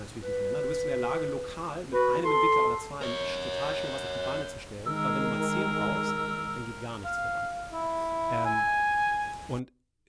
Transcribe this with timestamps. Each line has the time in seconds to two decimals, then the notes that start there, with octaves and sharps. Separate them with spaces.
0.23 B4
1.93 F#4 B4
2.25 A4 C6
3.01 A#4 C#5
4.86 D#3 G#3 A#4 E6
7.04 F5
7.72 E4
8.45 G#5